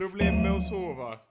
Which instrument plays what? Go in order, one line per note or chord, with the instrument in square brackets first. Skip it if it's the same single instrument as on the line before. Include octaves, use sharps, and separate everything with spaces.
[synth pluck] D2 F3 F#3 A3 F5 D#7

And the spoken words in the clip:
problem med att sova.